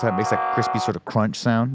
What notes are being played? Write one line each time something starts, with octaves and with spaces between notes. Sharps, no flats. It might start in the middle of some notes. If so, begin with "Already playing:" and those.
Already playing: B2 F#3
A#3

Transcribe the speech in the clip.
time, it makes that crispy sort of crunch sound.